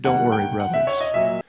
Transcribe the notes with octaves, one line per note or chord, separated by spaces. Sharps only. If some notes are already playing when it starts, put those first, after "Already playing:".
D#3 G3 A#3 F#5
G5
F#5
E5
C#5
D#5
A#2 F#3 A#3 E5